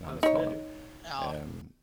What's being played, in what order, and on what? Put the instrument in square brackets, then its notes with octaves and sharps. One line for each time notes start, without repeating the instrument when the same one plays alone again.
[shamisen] D#4 C#5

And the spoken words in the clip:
när han alltså, är på planen. Ja.